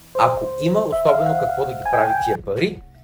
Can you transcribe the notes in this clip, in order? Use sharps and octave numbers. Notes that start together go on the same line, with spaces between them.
C5
E5
F5
F#5
G#5
G5
G5